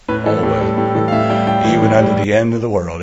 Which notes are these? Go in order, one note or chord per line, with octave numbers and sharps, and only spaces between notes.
A2 B4
E3 A4
A2 G4
G3 A4
A2 G4
E3 A4
F5
A2 E5
G3 G5
A2 G5
E3
A2
G3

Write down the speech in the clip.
always, even unto the end of the world.